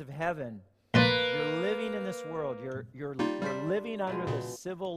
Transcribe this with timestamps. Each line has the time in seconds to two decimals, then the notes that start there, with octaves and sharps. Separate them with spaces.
0.94 A#1 A#3 F4 B4 D5
3.19 G3 A#3 D#4 F4
3.42 G3 D4 C5 F5 B6
4.07 B2 F3 G#3
4.27 A#2 C#3